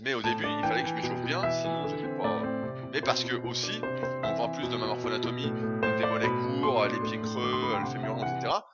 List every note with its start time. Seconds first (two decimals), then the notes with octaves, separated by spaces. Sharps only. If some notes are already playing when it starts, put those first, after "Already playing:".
0.24 A2 A5
0.44 D4
0.63 E3 G5
0.84 E3
1.03 B2
1.24 B2
1.43 E3 E5
1.64 E3
1.84 D3
2.03 C4
2.24 A2 D5
2.44 C4
2.63 C3
2.83 C3
3.03 B2 C5
3.24 B2
3.44 B2
3.63 D4
3.83 C3 C5
4.03 C4 C5
4.23 E3 E5
4.43 E3
4.63 B2
4.84 B2
5.04 B2
5.23 B2
5.44 A2
5.63 A2
5.83 A2 C5
6.03 A2 D5
6.23 B2 B5
6.44 B2
6.63 A2 C6
6.83 D4
7.02 A2
7.23 A2
7.43 D3 D6
7.53 C6
7.62 D3 B5
7.73 G5
7.82 C3 F#5
8.03 C3 E5
8.22 E3 F#5